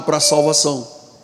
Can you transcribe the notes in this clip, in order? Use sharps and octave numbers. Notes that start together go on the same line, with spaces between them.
D5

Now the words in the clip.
para a salvação.